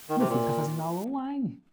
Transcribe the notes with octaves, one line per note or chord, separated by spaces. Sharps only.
D#3
C3
A#2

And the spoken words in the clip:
meu filho está fazendo aula online.